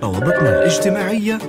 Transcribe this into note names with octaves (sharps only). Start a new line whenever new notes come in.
C5
D#5
G4
C#5